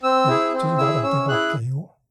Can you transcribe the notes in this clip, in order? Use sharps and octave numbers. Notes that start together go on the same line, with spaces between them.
C4 E6
E4 G#4
C4
E4 G#4 E6
C#4 E6
E4 G#4 F#6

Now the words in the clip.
哎，就是老板电话给我。